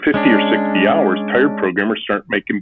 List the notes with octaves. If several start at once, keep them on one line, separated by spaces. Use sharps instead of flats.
G#3 C#4 D4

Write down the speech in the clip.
50 or 60 hours, tired programmers start making